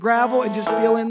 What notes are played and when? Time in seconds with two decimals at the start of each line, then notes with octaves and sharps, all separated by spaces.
0.15 A3
0.67 E3 A3 A#4 G#5